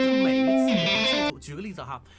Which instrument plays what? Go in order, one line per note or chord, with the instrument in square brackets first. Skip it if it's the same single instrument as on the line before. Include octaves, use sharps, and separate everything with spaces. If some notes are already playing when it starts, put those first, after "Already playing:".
Already playing: [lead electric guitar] C4 [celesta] C5
[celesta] E5
[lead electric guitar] E3
G3
A3
C4
D4